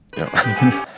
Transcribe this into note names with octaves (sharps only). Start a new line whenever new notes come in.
F3 B4
G#3
G4 B4 D#5
D4 A4 F#5 G#5
C#4 G4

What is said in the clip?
Ja.